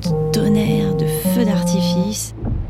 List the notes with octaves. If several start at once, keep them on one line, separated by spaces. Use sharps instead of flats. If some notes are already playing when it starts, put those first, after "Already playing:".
F3
D#3
D#3
F#3
F3